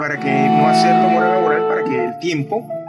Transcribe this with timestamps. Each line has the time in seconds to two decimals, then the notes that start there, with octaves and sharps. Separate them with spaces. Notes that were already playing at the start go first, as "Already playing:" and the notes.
0.14 E3 A3 F#4
1.16 A4